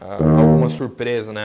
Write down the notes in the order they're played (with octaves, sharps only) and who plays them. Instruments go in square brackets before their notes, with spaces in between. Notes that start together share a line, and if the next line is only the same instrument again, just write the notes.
[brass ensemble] D#2